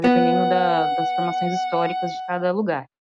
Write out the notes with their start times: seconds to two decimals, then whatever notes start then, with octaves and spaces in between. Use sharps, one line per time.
0.04 B3 F#5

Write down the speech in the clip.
dependendo da, das formações históricas de cada lugar.